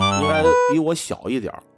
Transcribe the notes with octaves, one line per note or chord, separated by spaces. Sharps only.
D6
E6
C#6
G5
B4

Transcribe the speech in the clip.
应该比我小一点